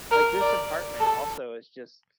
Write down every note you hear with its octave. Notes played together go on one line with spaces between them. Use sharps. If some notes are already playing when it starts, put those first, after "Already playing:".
A#4
D5
A4